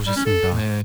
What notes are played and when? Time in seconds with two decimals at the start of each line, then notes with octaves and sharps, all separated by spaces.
0.07 G3
0.16 C#4
0.26 A4